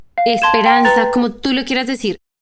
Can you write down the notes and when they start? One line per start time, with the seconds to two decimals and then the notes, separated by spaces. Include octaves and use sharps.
0.18 F5
0.42 A5 C6 G#6 E7
0.66 G5 C6
0.85 B4 A#5 A6